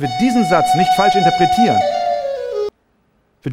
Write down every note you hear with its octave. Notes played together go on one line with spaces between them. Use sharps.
F#5
D5
F5
D5
C#5
B4
G#4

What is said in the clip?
wir diesen Satz nicht falsch interpretieren. Wir